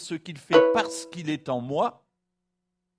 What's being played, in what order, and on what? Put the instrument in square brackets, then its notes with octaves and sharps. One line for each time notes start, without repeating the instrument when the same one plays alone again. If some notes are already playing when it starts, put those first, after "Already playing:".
[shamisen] E4 B4 C#5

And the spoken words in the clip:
ce qu'il fait parce qu'il est en moi,